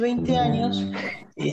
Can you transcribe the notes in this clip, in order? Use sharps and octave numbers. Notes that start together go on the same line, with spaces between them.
E2
E2
D3
G2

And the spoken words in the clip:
20 años eh,